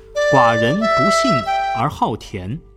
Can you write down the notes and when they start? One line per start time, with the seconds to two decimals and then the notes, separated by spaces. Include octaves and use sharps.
0.15 D5
0.81 E5
1.46 G5